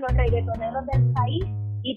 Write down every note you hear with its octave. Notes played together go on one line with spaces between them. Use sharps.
B1
F#2 C#4
D#2
B2 A#3
A2
G#2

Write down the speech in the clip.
los reggaetoneros del país y